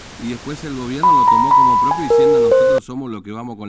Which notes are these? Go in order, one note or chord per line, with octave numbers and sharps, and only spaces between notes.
B5
A#5
B5
G#5
A#4
C5